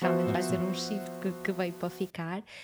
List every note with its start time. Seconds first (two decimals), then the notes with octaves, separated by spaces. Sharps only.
0.02 F3 B3 F#4 C5 E5